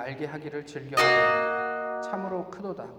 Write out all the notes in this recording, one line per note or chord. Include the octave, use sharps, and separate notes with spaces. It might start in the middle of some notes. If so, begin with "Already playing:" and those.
A#3 C#4 F#4 D#5